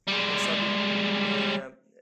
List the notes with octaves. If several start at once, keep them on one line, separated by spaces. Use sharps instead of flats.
G3 G#3